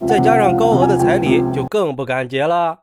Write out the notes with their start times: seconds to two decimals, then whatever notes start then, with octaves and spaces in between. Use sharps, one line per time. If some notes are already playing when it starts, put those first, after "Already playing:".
Already playing: C#2 C3 F3 E5
0.09 F#5
0.18 C3 F3
0.27 F#5
0.46 C#2 F5
0.63 F#5
0.72 C3 F3
0.82 G#5
0.99 C#2 G5
1.26 C3 F3